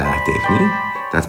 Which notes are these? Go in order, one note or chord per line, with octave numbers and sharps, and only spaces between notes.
C5 D5 G#5 B5
C5 D5 G5
C#5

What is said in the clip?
eltépni, tehát